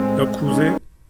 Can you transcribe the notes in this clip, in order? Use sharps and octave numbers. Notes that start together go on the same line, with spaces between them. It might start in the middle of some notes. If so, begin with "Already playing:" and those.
Already playing: A2 G#3 C4
G#2 D#3 G#3 C#4